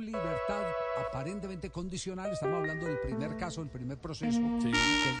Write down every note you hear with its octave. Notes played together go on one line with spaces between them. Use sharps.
B4 C#5 E5
D#5
G4
A#6
B4
A3
A#3
D4 A#4